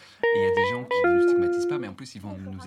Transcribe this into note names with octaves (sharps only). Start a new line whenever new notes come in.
A#4
A#4
B4
B4
F4